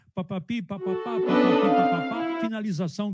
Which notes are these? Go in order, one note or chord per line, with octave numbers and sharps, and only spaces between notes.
F#4 A4
B3 C#4 D4 A4 B4 D#5
C4 F5
E4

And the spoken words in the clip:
papapi, papapá, papapi, papapá. Finalização